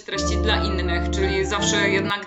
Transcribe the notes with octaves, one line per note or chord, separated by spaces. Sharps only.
D2 D3 F3 D5
E5
F5
G5
G2 E3 A3 E4 A5